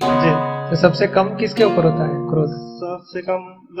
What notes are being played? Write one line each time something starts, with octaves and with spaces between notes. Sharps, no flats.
C#3 G#3 B3
A#3 F4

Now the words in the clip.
जी। तो सबसे कम किसके ऊपर होता है? क्रोध। सबसे कम